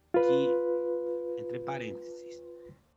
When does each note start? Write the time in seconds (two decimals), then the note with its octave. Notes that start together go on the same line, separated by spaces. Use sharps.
0.14 F4 B4